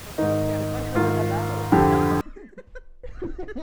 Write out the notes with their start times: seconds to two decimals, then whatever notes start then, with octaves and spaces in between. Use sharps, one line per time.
0.18 G#2 D#3 D#4
0.95 G#2 D#3 F4
1.72 F2 D3 G4